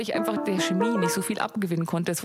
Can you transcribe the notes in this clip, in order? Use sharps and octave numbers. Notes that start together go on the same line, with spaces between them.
E4
D4
E4
A#4
C#5
A#4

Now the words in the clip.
ich einfach der Chemie nicht so viel abgewinnen konnte. Es